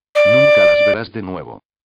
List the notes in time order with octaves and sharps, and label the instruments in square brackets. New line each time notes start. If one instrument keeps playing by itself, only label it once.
[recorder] D5